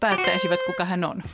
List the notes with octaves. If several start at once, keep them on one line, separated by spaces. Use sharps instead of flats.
G4
F#4
C5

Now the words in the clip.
päättäisivät, kuka hän on.